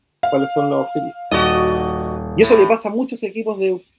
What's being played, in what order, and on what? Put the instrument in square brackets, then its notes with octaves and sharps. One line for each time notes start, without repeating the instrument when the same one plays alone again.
[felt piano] F5
[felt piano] D#1 [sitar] F#4 D5 D#5
[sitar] A2